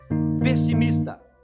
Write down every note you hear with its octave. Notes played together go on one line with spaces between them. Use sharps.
G2 D#3 A#3 D#4
G2 D#3 A#3 D#4
G2 D#3 A#3 D#4